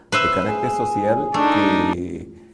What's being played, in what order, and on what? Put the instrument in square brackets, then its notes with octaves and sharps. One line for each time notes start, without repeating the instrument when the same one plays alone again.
[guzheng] B4 C5 E5
[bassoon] G#4
[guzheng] A3 [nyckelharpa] D4 D#4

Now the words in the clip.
de carácter social que